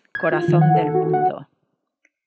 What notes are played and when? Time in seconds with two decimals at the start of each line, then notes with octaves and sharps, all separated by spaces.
0.15 G#6
0.32 F4
0.48 D#3
0.61 F#5
0.75 A4
0.95 F#4
1.14 F#5